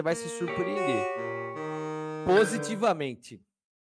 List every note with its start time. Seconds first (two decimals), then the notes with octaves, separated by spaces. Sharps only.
0.10 A#3
0.48 G4 C#5
0.76 F#4
1.17 A#2
1.56 D#3
2.37 D3 B4 G6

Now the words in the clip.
vai se surpreender positivamente.